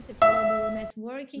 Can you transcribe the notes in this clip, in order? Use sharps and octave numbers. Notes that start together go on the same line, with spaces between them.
E5